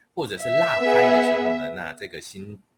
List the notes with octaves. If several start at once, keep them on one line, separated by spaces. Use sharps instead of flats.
E5
B3 G#4